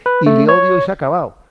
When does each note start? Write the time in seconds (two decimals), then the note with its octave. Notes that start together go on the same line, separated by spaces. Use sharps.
0.06 B4
0.26 A3
0.49 C#5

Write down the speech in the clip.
y le odio y se ha acabado.